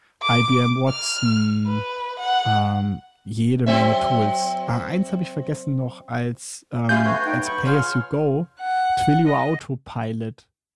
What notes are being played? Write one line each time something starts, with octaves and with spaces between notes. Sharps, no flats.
D6
F6
B4
F#5
F#3 C4 E5
F#3 G3 C#4 F4 E5 F5 G#5 G6
A3 B3 F#4 C#5
D#4 E5 G5
F#3 B5 C#6
F4 G#4 C#5 C6 F6
F#5
D#5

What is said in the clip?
IBM Watson. Ähm, jede Menge Tools. Ah, eins habe ich vergessen noch als, ähm, als Pay-as-you-go. Twilio Autopilot.